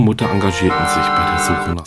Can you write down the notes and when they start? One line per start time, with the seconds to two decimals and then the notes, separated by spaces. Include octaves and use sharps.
0.19 F3 A#4
0.69 D#2 D3 G3 F#5 C6 E6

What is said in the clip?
Mutter engagierten sich bei der Suche nach